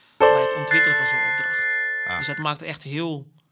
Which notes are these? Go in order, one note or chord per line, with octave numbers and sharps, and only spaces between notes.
A4 C5 D5
F#6 A6 C7